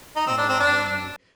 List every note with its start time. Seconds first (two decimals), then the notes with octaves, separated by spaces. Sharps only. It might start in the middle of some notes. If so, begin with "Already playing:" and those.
0.16 D#4
0.27 C4
0.38 D4
0.49 C4
0.60 D4